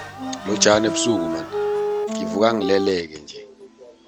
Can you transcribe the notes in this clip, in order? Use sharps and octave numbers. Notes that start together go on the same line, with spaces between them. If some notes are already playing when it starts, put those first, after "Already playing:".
C4
G3
E4
G#4
A3
G4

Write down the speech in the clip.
Lo jani ebusuku man. Ngivuka ngileleke nje.